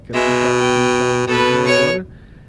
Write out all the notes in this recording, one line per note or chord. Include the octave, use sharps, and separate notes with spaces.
B2 G#3 E5
G5
B2 A4 B4
C#5 C#6